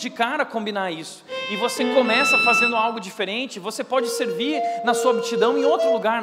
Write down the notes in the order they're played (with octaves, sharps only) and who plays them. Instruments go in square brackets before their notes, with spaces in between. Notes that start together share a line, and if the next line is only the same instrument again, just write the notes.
[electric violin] C5
B3 A4
E6
[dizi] A#4
F5
A#4
E5